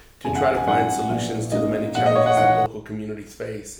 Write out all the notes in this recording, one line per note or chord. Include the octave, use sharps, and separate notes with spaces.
F#1 E2 C#3 G#3 G#5
F#5
G#5
G#1 G#2 F#3 C#4 E4 F#5
A#1 A#2 F#3 B3 E4
G#1 G#2 D#3 A#3 C#4 D#5
A#1 A#2 A#3 F#5
D#5
C#5
F#5
A#1 G#2 E3 F#5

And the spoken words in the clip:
to try to find solutions to the many challenges that local communities face.